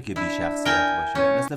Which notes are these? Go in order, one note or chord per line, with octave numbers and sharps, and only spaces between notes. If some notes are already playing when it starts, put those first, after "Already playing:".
D4 E4
A#4 G5 G#5
C#4 C#5